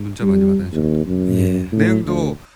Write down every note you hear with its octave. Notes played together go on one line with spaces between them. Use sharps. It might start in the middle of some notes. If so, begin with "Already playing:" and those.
G3
D#2
F#2
A2
D2